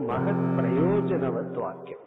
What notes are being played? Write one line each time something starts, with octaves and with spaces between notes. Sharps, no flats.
C3 F3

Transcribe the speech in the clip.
மகத் பிரயோஜனவத் வாக்கியம்.